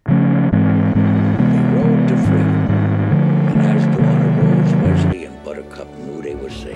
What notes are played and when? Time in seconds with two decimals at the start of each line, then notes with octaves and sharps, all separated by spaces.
0.08 C#3 F3 A3 C#4
0.52 G#2 E3 G#3 C4
0.95 G#2 E3 G#3 C4
1.38 C3 E3 G#3 B3
1.82 C3 E3 G#3 B3
2.25 G#2 D#3 G3 C4
2.68 G#2 D#3 G3 C4
3.11 D3 F3 A3
3.55 D3 F3 A3
3.99 C3 D#3 F#3 A#3
4.41 C3 D#3 F#3 A#3
4.85 F#2 D3 F3